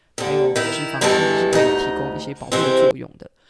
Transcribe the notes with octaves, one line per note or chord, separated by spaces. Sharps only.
D#2 D3
D#3 E4
E2 G2 E3 G#3 A4 A5
D2 D#4
C3 E3 G#3 C4